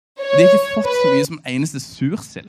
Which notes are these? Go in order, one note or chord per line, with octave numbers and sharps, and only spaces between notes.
C#5
B4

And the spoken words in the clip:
Og de har ikke fått så mye som eneste sursild.